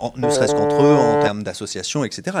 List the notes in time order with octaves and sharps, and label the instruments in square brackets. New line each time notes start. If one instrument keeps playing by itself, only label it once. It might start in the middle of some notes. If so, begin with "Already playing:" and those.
[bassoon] D3
C3
D3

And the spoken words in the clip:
ne serait-ce qu'entre eux, en termes d'association, etc.